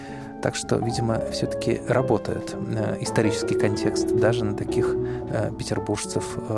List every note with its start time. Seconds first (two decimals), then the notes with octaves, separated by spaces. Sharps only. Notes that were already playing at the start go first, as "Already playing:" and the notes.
Already playing: C#3 G5
0.09 A3
0.36 A3
0.63 C#2
0.82 F#5
0.89 C#2 G5
1.08 C#5
1.16 C#2 D5
1.26 C#5
1.44 A2 C#5
1.71 E3
1.98 G3 C5
2.25 E3
2.52 G3
2.79 G3
3.06 A2 A4
3.24 A#4
3.33 A2
3.42 F#4
3.61 A3 E4
3.74 E4
3.81 G4
3.87 C2 F#4
4.01 F#4
4.14 B2
4.42 C2
4.68 C2 F#4
4.96 B2
5.22 C2
5.49 A3
5.76 A3 A4
6.04 F#3
6.30 A#2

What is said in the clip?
Так что, видимо, все-таки работает э, исторический контекст даже на таких э, петербуржцев